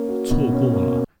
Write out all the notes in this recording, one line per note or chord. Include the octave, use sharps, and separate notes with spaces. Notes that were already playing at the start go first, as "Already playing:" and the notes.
Already playing: A#3 C#4
F#4
B2
C#4
A#3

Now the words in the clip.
错过了